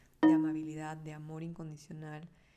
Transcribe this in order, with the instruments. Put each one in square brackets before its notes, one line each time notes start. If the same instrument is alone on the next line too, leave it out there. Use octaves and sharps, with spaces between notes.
[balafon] D#4